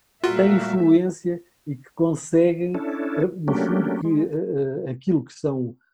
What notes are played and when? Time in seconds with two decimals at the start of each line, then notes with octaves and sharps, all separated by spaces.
0.24 A#2 G3 A3 F4 F#4 A#4 E5 F5
2.74 C#4 D4 E4 A4
3.48 F#3 A3 A#3 C#4 D4 G4
4.05 G#3